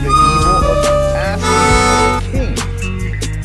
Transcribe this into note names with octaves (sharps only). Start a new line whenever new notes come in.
D#3 D#6
D5
F#3 B3 A4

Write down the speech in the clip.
the evil of asking for a king.